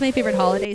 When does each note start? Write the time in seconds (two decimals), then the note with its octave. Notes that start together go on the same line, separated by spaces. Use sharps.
0.13 D5
0.22 C5
0.32 B4
0.40 A4
0.50 G4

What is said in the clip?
my favorite holiday.